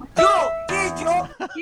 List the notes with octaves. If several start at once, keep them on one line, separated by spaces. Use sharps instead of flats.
E5
E2